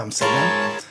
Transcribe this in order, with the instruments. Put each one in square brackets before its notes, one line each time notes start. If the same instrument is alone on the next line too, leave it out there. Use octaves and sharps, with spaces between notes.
[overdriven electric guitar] G#2 B5 [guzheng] F4 A#4 [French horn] G#4 [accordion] C#5 A5